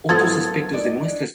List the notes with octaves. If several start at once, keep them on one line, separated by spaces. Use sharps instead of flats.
F3 F#3 B3 E4 A4 A#4 G#6 A6
D4 D#4 D5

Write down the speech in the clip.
otros aspectos de nuestras